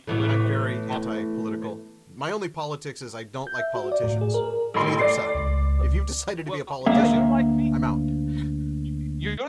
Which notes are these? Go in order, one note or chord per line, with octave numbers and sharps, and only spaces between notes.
A2 E3 B3
G6
E5
F#4
D5
A2
G#4
A#4
A1 A4 C6
D5 C7
C#2
D2 A#3 E5